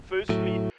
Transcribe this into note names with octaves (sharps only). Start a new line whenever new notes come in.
A2 F#3 A3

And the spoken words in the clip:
Firstly,